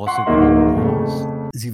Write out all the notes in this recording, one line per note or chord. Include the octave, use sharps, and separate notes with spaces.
F#5 C6 C#6
D1 E2 D#3 A#3 D#5 E5
F2 C#3 A3